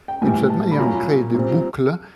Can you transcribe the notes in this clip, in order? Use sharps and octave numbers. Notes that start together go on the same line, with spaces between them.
G5
A2 E3 G3 G#5
A5
B5
A#2 F#3 A#3 C#4 A#5
A#2 G3 C4